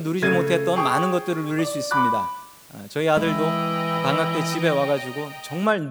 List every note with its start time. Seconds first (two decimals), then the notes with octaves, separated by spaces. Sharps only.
0.22 C#3 A3 G#6 D#7
0.76 G#4 G5 C#6
1.59 D5
1.91 B5 D6 F#6
3.17 E3 G#3 E4 D#5 G5 A#5